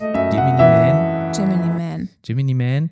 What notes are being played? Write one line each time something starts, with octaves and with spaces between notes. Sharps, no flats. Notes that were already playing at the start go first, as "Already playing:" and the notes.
Already playing: A3 D#5
F#2 E5
F#5
E3 E5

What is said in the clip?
Gemini Man. Gemini Man, Gemini Man.